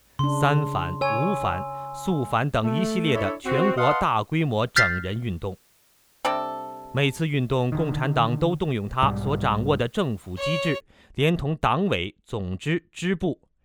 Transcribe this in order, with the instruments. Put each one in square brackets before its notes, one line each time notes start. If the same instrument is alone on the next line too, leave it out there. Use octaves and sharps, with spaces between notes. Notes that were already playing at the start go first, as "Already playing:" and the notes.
[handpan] C#3 D4 [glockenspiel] C6
[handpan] C#5 [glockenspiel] G#5 E6
[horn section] A3
D4 E4 A4 C#5 D5 E5
C4 F#4
B4 D#5 F5 F#5 A5 C6
[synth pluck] F6 G6 A6 B6 C7
[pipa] C3 G3 D4 A4
[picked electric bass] D3 D#3
B1 G#2 G3
[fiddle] C#5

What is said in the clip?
三反、五反、肃反等一系列的全国大规模整人运动。每次运动，共产党都动用他所掌握的政府机制，连同党委、总支、支部，